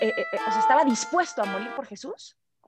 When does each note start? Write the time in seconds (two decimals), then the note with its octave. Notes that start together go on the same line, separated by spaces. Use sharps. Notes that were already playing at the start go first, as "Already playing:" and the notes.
Already playing: E5
0.37 A#3 E4 A4
0.90 F5
1.43 A#3 E4 G4